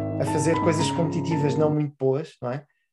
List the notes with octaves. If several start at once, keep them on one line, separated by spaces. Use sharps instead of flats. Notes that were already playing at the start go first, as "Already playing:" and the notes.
Already playing: G#1 D#3 E5
D#3
D#3 A5
D#3
B5
G#2
C#3 A#5
F3
C#3
A#3 A5
A#3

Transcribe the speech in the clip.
a fazer coisas competitivas não muito boas, não é?